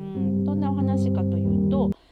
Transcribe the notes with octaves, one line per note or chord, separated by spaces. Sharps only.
G2 G3 C4
G2 G3 C4
D#2 D#3 G3 A#3